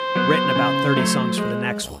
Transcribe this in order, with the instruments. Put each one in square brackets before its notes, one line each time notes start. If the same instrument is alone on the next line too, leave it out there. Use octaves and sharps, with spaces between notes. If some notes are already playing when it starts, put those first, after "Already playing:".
Already playing: [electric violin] C5
[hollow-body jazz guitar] F#3 B3
C#3
F#3 A3
G#3